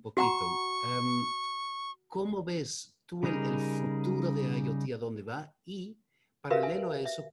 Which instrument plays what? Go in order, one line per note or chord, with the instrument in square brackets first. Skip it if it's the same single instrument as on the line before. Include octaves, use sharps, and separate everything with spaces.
[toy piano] F#4 F#5 A#5 [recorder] C#6
[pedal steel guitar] C#3 G3 D#4 G#4 A#4
[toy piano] F#4 G4 A#4 B4 E5 F5
E5 G#5
E5